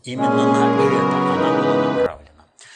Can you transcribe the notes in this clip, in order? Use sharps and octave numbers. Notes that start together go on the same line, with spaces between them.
A#2 G#3 C#4 G#4
A#4
C#3 F#3 B3 F#4
B4
C#3 E3 G#3 B3 D#4 B4